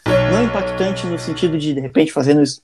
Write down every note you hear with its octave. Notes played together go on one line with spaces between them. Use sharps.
B1 C#5